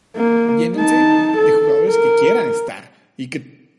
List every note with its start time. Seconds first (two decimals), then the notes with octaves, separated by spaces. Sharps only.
0.17 A#3
0.76 D#4 A5
1.38 A4
1.89 A#4